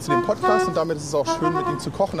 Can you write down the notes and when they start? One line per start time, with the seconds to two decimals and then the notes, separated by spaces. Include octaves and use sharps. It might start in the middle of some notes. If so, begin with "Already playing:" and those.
0.09 F4
0.43 F#4
1.27 E4
1.43 F4
1.54 F#4
1.65 F4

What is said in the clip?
zu dem Podcast und damit ist es auch schön, mit ihm zu kochen.